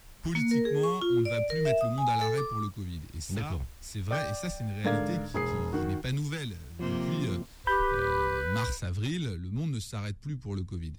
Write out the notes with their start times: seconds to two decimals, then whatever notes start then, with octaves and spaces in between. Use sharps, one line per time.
0.35 A#3
0.51 A#4
0.65 G#4
0.83 C#6
1.01 F4
1.25 D5
1.50 A#4
1.65 E5
1.81 D#6
1.98 G#5
2.21 A4
2.38 D6
4.11 D5 G5 D6 G6
4.84 G#2 D3 A#4 D5 F5 G#6
5.34 E1 G#4 D#6 C7
5.73 D#3 F#4
6.79 C3 F3 A#3 C5
7.67 G4 B4 B5 G6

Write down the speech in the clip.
politiquement, on ne va plus mettre le monde à l'arrêt pour le Covid. Et ça, c'est vrai. Et ça, c'est une réalité qui, n'est pas nouvelle. Depuis euh, euh, mars-avril, le monde ne s'arrête plus pour le Covid.